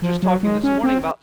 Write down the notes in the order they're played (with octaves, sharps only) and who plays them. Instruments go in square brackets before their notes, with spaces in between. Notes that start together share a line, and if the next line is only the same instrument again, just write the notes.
[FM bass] F3
F#3
G#3
C#4
C4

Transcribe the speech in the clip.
just talking this morning about